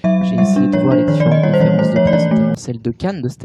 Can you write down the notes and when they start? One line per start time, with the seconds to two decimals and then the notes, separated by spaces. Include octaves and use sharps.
0.04 F#3 E5
0.21 F#3
0.38 G3 E5
0.56 D4
0.73 F3 C#5
0.91 D4 C5
1.08 D#3 C#5
1.20 D5
1.26 D#3
1.32 D#5
1.43 G3 C#5
1.54 C5
1.60 E3 C#5
1.79 A3 C5
1.96 F3 C#5
2.07 D5
2.13 E3 C#5
2.31 A3